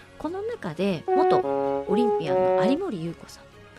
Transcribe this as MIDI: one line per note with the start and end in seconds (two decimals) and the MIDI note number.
1.08 1.42 66
1.43 1.79 49
1.87 2.18 68
2.25 2.71 54